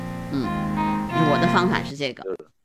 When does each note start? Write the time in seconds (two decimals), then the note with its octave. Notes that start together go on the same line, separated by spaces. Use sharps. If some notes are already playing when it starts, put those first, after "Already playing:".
Already playing: A#2 F3 C4
0.43 D#2 D#3 G#3 C4 F4
0.77 D#4
1.10 C3 F3 A#3 F4